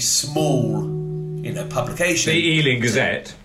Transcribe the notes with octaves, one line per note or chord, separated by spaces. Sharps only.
D#3 F#4